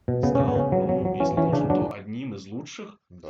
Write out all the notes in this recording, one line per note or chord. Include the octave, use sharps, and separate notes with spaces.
B2
C#3 B3
C#4
C#3
B3
C#3 C#4
F#3
F#3
F#3
E3 C#4
E3 C#4
C#3 D4
F#3 D4